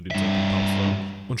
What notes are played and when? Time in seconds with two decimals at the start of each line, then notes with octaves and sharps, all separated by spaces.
0.11 G2 E5